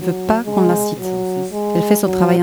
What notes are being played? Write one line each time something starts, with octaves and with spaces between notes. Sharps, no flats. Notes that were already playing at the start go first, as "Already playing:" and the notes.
Already playing: F#3
G#3
F#3
G#3
F#3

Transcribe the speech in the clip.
veut pas qu'on la cite. Elle fait son travail